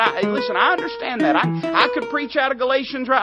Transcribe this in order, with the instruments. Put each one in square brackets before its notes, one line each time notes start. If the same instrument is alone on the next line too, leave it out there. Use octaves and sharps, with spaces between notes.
[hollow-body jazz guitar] A#4
G#3
B4
A#4
D#4
E3
E4
B4
A#4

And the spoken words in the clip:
I, listen, I understand that. I, I could preach out of Galatians, right?